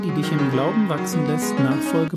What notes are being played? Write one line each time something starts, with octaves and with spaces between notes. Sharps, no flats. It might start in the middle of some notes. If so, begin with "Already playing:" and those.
Already playing: G#3
F#3
D#3
C#3
D#3
F#3
B3
B3
G#3
C#4
D#4
C#4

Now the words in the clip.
die dich im Glauben wachsen lässt, nachfolge